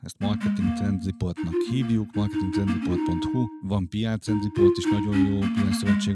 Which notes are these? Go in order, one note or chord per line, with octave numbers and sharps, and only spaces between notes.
A#3
G#3
A#3
D#4
F4
A#3
A#3
D#4
D#4
D#4
A#3
C#4
F4
D#4
D#4
F4
D#4
C#4
A#3
A#3
A#3
G#3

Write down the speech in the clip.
ezt Marketing Trend Reportnak hívjuk, marketingtrendreport.hu. Van PR Trend Report is, nagyon jó PR szövetség